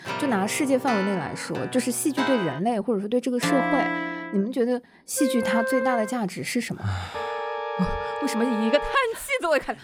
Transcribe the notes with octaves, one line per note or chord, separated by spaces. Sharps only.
A2 C3 F3 G3 A#3
A#3 C#4 A4 B4
B2
D#4 E4 G#4 C5 F#5
F3 D4 E4
C5
A4 A#4 D5 G#5